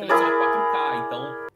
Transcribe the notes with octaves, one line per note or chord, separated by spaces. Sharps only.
E4 G#4 A#4 D5